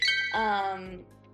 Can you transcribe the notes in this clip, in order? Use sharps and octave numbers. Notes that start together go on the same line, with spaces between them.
G6 B6 C#7